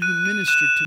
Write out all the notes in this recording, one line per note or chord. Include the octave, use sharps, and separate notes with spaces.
F#6 D#7
D#7
F#6 E7